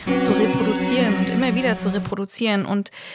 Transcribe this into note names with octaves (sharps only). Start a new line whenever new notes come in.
F#3 C4 C#4 B4